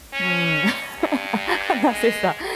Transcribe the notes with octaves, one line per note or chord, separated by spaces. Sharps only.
C#4
G2
G#3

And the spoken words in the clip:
うん、話せさ